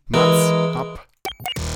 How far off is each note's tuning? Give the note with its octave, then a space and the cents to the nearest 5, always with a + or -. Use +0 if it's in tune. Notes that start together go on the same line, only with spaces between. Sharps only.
E3 +0 G#3 +0 A#4 +0